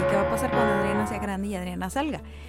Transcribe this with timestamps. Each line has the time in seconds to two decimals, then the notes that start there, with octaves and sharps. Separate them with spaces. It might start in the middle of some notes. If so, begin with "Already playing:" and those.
Already playing: D#2 C#3 G#3 C#4 F4
0.10 D#2
0.52 C#3 G#3 C#4 F4
0.94 G#2